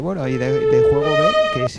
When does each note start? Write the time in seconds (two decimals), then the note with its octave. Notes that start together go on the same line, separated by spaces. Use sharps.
0.22 A4
1.03 D#5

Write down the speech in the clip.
bueno, y de, de juego B, que es